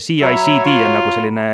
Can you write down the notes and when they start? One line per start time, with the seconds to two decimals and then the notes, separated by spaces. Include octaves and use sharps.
0.21 F#3 C#5 E5 F#5 A#5 B5
0.65 F4